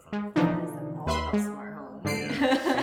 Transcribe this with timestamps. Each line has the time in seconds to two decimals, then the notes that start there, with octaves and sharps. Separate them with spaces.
0.12 G#3
0.36 B2 D3 E3 F3 D4 D#4
1.06 D#2 B4 E5 B5 C6
1.33 G#3
2.04 G#2 D3 C7 D7